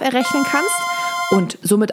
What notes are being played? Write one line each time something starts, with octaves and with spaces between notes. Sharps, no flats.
F5 C6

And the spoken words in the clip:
errechnen kannst und somit